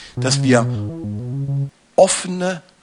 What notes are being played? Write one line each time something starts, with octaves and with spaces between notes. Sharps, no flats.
B2
C#3
B2
G#2
E3
G#2
B2
C#3
C#3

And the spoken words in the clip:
dass wir offene